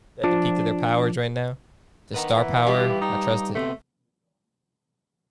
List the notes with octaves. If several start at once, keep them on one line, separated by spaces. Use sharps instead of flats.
F3 D4
D#3 B4 F#5 A#5
E3
G3 F4 G4 B4 F5
D#4
C3 A3 B3 C4